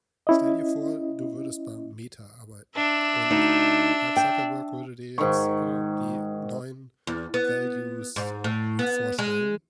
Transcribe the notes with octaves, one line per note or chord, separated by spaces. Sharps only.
C#4 E4 D#5
D4 E5
D2 D#4
G5
G#2 D#3 C#6
E2
B3
G#2
A2
B3
G#3